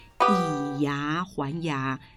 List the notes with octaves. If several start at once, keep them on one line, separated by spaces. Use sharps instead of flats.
B3 G4